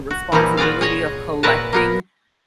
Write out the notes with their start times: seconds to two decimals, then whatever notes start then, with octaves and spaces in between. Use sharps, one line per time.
0.11 F#4
0.32 A#2 E3 F3 G3 D#4 E4
0.57 F4 F#4 G#4 D5 F5
0.81 G#4 C#5 D#5
1.43 A#2 E4 F#4 A#4 B4 A5
1.73 A#3 B3 A#4